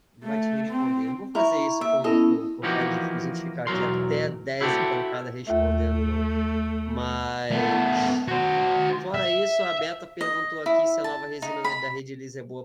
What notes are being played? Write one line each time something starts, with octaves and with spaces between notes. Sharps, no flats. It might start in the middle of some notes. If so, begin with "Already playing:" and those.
A3
C4
E4 A#4 A#5 C#6
A#3 E5
B3 C#4 E4 A4 D#5
E3 F3 A#3 D#4 F#4 G4
B1 E2 F#3 A#4 C6
E4 F#4 G4 A4 C5
D#2 A3 F4 E5
A3 B3
F#4 C5
E5
D#5
E4
A5
D#4
B5